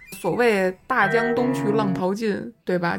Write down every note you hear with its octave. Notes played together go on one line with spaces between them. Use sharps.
D#3 F#4 E5 G5
C#3 A#3 F4 E5
F#4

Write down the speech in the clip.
所谓大江东去，浪淘尽，对吧？